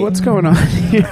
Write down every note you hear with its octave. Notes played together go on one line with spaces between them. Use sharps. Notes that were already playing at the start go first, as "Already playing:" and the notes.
F#3
D#3
C3
F3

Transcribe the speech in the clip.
What's going on here?